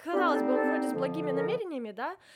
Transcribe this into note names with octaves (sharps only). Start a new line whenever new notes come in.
D3 G3 C4 D#4 G4
A4
A4
F2 D3 F3
A#4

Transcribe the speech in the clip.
Казалось бы, он вроде с благими намерениями, да,